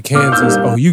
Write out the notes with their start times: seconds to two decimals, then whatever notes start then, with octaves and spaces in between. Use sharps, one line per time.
0.14 A#2 D6 F6
0.32 E6 G6
0.41 G3 A#3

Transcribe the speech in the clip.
Kansas OU